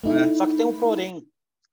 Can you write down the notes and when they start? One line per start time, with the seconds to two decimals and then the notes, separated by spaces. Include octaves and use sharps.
0.04 A3 D#4 E4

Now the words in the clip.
É. Só que tem um porém,